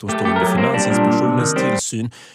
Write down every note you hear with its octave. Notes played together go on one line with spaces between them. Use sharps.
A3 G4
A3 G4
A#4
F#3 G4
A#3 C4
G3 D4
C4
A#2 D4
A#2
C3
D#3
G3 C4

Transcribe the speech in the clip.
De står under Finansinspektionens tillsyn.